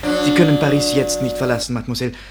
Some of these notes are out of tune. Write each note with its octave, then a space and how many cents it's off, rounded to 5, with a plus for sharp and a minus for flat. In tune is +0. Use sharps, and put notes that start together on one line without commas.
F#3 -35 D4 +0